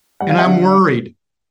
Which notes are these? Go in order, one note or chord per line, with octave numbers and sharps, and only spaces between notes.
G3 F#5
F5
E5 F#5
D3